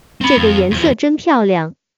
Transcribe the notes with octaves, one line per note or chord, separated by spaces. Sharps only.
C4 B5
F2
E2 F3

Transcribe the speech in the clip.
这个颜色真漂亮。